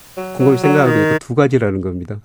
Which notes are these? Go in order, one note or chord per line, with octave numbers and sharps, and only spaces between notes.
F#3
F#3
F#3
D#3